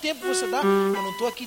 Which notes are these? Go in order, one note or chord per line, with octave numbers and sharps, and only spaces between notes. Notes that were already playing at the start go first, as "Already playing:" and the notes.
F#4
G3
B5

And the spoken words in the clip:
tempo você dá? Eu não estou aqui